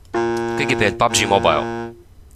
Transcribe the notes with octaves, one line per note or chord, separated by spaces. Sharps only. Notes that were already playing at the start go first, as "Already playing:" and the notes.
A#2 F4
A#2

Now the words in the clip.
kõigepealt PUBG Mobile